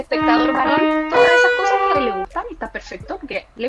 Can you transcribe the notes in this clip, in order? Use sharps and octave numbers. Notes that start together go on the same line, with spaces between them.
D#4
D#4
B4
G4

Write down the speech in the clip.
espectador varón todas esas cosas que a él le gustan y está perfecto porque le